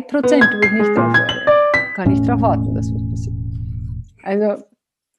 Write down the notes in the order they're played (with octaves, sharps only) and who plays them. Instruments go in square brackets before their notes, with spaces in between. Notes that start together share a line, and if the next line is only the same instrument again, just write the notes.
[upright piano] B3
G#6
C7
G#3
A#2
G#6
F#7
D5
B6
[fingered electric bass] E1 A2 A3 C#4